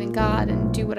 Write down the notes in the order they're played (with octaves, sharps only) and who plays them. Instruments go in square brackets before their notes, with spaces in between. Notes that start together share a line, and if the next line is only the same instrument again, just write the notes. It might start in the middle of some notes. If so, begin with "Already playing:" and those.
Already playing: [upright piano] A#2
[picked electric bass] B1 [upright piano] G#2
[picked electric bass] B1 [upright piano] A2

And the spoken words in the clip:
in God and do what